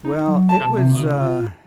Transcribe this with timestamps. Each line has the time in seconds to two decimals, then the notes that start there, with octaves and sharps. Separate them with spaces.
0.05 D#4
0.27 F#3
0.49 A5
0.64 B1
0.77 C3
0.91 D2
1.04 C#3
1.20 F4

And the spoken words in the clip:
Well, it was uh,